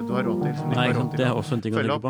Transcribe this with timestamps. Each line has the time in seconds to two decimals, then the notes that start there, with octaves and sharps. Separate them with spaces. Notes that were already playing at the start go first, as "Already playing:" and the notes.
Already playing: A#3
0.09 G3
0.25 F3
0.41 D3
0.57 D#3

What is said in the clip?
det du har råd til. Som du Nei, ikke har råd til det er også en ting å tenke på.